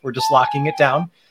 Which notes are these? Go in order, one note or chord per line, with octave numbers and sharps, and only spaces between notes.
A5
G#5
G5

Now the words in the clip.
We're just locking it down.